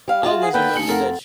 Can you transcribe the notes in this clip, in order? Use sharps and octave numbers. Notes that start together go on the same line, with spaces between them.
G3 F5
F4 F#4 G#4 E5 A5 C6
G#4 F#5
D3 A#3 A4 B4 G5
D#2 A3 D#4 G#5
F2 A4 A#4 F#5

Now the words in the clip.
Always remember that